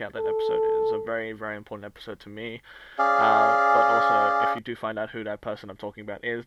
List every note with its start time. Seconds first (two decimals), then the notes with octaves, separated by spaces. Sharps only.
0.18 A4
2.98 C#4 G#4 D5 F5